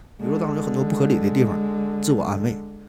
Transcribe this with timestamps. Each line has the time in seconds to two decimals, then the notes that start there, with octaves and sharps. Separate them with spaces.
0.20 D3 G#3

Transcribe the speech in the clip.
宇宙当中有很多不合理的地方，自我安慰